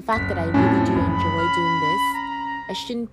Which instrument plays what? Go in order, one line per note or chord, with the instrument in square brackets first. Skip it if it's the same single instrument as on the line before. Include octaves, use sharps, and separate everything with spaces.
[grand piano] F#1 B6
[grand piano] F2 A2 [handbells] C#4
[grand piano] F#1 [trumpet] B5
[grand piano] F6
[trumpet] A#5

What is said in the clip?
fact that I really do enjoy doing this, I shouldn't